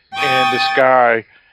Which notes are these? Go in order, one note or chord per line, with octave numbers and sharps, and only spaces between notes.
G5 C#6 D#6 A6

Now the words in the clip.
and this guy